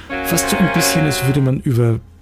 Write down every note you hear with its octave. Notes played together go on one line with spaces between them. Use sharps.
F#3 A#3 C#4
C3
F#3
C3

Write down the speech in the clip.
fast so ein bisschen, als würde man über